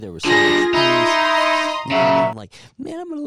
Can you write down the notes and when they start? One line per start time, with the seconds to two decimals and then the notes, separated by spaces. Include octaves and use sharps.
0.25 D3 G3 F4 G#4 A#6
0.74 D#4 E4 A#5 C6 D#6
1.37 D#5
1.91 C#3 F#3 E5